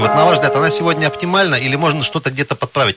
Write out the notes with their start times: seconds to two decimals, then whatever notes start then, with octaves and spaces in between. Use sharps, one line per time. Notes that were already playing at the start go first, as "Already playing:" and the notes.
0.01 G#3 G#4 F5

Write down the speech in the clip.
Вот на ваш взгляд, она сегодня оптимальна или можно что-то где-то подправить?